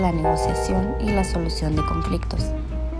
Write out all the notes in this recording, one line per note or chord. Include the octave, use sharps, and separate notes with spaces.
G4 B4 D#5 F#5 G#5 A5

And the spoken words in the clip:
la negociación y la solución de conflictos,